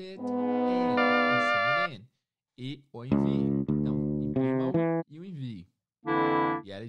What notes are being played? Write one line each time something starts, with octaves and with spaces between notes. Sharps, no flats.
G#2 B3
D5 F5
C#2
D2
C3
E3
F2 D3 E3 A#3 D4 E4